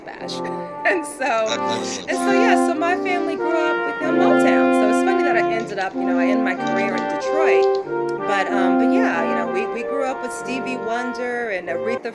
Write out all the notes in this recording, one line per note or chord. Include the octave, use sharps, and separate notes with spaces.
C3 F3 C4 D4
A#2 G3 C4 D4
C4 F4
C3 A#3 D4 G4
F4 A#4
D3 A#3 C4 F4
D3 F3 C4
C4 F4
D3 A#3 D4 G4
D4 G4
G4 C5
D3 A#3 F4 A#4
D4 G4
C4 F4
C3 A#3 D4 G4
G4 C5
A#4 D5
F4 A#4
D3 G3 A#3
A#2 G4 C5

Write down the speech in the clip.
bash. and so and so yeah, so my family grew up with you Motown. So it's funny that I ended up, you know, I ended my career in Detroit but um, but yeah, you know, we, we grew up with Stevie Wonder and Aretha